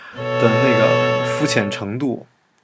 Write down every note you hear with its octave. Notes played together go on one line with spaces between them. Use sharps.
B2 A4 C#5